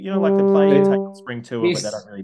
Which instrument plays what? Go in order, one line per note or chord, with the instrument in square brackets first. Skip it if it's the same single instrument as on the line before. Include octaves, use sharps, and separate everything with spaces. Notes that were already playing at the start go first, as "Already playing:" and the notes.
[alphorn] G3